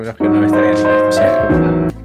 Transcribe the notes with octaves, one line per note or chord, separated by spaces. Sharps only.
G#2 F#3 D#4 F#4
C5 D#5
C5 D#5
C#5 E5
E2 D#3 F#3